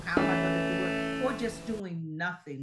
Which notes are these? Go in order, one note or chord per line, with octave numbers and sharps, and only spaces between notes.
E3 A3 C#4